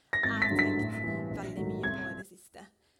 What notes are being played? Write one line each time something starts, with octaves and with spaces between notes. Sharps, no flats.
A#6
G#1 A6
B6
G2 D3 F#3
B6
A2
E3 G3
A#1
G#2 D#3 F#3 A3
C2 G#6